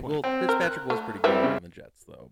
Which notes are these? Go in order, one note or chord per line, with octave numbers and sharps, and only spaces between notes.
C4
A#4
F#6
A3
G3 C4 E4 B4 E5
C#3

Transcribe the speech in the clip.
Well, Fitzpatrick was pretty good on the Jets though.